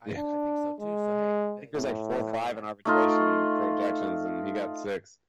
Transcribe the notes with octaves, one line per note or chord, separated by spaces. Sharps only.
D4
G#3
A2
A3 D#4 F4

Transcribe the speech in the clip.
Yeah. I, I think so too. So hey, I think was like four or five in arbitration projections, and he got six.